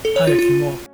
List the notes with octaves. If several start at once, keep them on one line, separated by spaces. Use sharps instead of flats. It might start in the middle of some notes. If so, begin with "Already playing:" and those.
A4
C#5
F4
F4